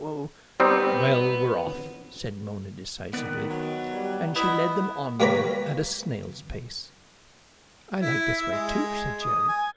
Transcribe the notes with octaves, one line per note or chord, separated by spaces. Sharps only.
G3 B3 C4 D#4
D#3 B3 B4 D5
F#3
G3
B3 E4 D#5
G3 A#3 B4 C#5 A#5 B5
E4
E5
G#3
D#6
G#5